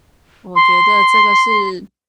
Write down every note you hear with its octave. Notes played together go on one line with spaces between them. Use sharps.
C6